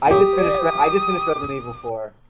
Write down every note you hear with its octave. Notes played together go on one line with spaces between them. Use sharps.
G4 D#6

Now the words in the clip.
I just finished. Re- I just finished Resident Evil Four.